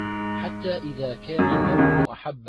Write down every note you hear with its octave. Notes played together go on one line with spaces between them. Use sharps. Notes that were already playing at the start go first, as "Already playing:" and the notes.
Already playing: G#2 G#3
F#2 F#3
D#2 D#3
D#2 D#3
C#2 C#3